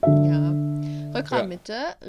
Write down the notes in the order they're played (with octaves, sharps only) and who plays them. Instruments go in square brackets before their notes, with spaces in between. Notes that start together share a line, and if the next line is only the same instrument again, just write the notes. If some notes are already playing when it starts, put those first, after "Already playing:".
[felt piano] D3 E5